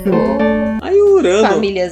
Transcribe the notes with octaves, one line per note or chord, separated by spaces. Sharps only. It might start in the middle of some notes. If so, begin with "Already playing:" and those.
Already playing: F#3
A3 C5
A3 D5